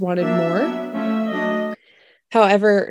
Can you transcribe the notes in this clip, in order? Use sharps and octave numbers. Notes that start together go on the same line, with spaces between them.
F#3 A#3 D4 E5
F#3 B3 D4
F3 A3 C#4 E5
F#3 A3 D4 D#5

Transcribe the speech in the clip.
wanted more. However,